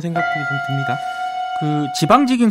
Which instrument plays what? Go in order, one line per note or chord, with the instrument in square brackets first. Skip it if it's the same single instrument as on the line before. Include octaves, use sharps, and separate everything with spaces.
[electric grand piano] F5 F6 B6 [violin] F#5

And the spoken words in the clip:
생각들이 좀 듭니다. 그 지방직인